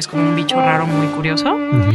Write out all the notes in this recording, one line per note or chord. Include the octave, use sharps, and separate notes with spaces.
D4
C4
D4
D4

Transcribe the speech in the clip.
es como un bicho raro muy curioso.